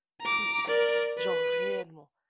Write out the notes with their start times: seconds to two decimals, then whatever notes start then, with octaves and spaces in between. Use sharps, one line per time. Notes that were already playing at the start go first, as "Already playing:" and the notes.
0.21 A#5 D6
0.67 A#4 D5
1.17 B4